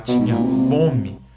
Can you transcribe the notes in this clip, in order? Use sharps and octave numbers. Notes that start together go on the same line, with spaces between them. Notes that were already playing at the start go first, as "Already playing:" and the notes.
B2
G#2
A#2
C3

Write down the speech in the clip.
tinha fome,